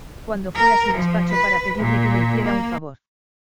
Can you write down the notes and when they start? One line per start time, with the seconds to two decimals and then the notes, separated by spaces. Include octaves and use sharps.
0.55 A#4
0.94 F3
1.32 B4
1.78 A#2
2.45 A#3